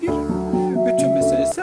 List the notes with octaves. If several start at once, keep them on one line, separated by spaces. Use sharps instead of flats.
D2 B5
F#3 A5
F#3 G5
F#3 E5
C#3
D2